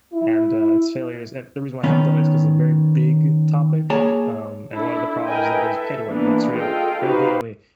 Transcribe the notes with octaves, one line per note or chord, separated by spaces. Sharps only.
E4
D#3 B3 C#4
A#3 G#4 C#5 G#5 A5
D4 E4 A4
E4 A#4 B4 D#5 G5 G#5
A4 E5
E3 A#3 B3 D4
F4 G#4 A4 D#5 F5 G5
D#4 F#4 G4 B4 C5 F5